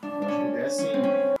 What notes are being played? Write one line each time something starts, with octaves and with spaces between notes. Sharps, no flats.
D4
D4
C#4
C#4
C4
C#4